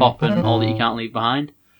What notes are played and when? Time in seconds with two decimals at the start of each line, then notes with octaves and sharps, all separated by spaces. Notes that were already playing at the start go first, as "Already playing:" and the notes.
0.22 D#3
0.29 G#3
0.36 F3
0.42 A2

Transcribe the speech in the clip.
Pop and All That You Can't Leave Behind.